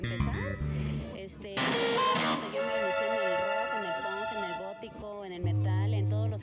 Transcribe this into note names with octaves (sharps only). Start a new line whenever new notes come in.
A#2
C#2
G2
D2
E2 C3
C#2 A#4
B4 C6
D#2 G#3
C#5 E5 A5 F6
G#2